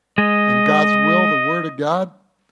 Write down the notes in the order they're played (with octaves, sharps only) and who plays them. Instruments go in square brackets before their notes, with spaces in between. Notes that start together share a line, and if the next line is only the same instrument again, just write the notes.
[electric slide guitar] G#3 [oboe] D#5